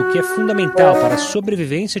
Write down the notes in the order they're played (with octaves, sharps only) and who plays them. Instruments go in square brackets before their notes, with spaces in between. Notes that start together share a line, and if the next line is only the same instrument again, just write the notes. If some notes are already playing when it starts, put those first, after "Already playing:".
Already playing: [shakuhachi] F#4
[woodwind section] F#3 [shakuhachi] F#4
[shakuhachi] D#4
D4